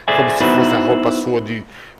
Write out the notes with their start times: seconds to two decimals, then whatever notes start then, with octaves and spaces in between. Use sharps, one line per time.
0.08 G#4 A4 C5 D5 E5 G#5
0.41 B3 D#4 E4 F#4 B4 C5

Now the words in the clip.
como se fosse a roupa sua de,